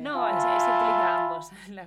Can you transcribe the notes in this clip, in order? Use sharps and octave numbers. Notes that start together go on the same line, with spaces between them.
F4 E5 G#5 A5 B5